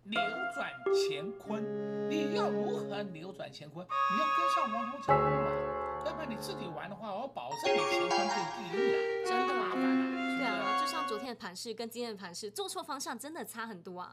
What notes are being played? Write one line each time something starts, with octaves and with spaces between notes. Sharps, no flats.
F5
G4
C#3 G#3
C#5 D#6
D2 G#4 C#5 E6 B6
A#5
F4 G#4 C#5 G5
C#6 D6
F4
F5 G5 G#5 B5
G5 A#5
G4 A#4
F#4 F#5
C4 F4
F5
C#5 F#5